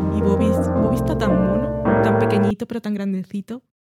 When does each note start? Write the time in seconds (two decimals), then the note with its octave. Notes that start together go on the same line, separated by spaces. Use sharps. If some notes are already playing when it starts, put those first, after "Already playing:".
Already playing: F2 D#3 G3
0.21 A#3 A#4
0.39 C4 C5
0.57 D4 D5
0.75 C2 A#2 A3 C4 C5
1.23 C5
1.30 D4 D5
1.85 A2 G3 A#3